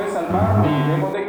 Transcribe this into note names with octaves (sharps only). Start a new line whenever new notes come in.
F#2
G2
G#2
D3